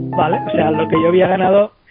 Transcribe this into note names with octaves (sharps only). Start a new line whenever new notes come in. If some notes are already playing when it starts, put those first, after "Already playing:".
Already playing: C2 C3 E3
A5
G#5
D#5
G#2 E3 A3 E5
A5
C6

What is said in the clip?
¿vale? O sea, lo que yo había ganado,